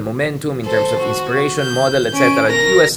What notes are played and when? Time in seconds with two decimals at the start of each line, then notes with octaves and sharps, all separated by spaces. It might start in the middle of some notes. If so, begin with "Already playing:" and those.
0.66 A4 C5
0.99 F#4
1.59 G6
2.13 C#4 D7
2.48 A#4 A#6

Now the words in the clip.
momentum, in terms of inspiration, model, etc. The US